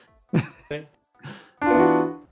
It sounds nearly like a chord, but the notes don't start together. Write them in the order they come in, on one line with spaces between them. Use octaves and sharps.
D4 F4 B3 E3 F#4